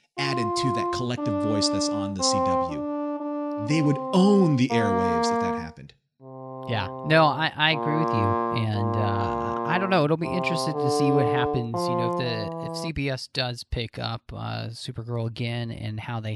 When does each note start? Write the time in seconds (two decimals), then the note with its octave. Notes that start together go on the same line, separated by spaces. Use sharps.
0.19 F4
1.19 D4
2.20 C4
2.70 D4
3.21 D4
3.71 C4
4.72 A#3
6.22 C3
7.72 A#2
8.73 A#2
10.23 C3
10.74 D3
11.74 F3
12.24 E3